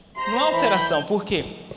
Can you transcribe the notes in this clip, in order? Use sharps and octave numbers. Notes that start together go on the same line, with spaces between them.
C5 A#5 C6
E3 B5 G6